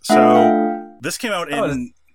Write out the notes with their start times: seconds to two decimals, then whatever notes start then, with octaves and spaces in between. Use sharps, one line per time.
0.10 A3 D4 F4 A4 E5 F#5
0.35 F5 G5